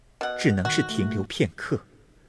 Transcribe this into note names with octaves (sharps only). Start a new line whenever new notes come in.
B2 F#5
D#3 F#4
A3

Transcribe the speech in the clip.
只能是停留片刻。